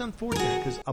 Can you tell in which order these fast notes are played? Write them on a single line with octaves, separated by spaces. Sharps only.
A#4 G#4 F#4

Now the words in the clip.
unfortunate because a